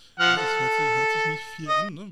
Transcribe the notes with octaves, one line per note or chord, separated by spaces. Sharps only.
F3 F#5 F6
A4
D#5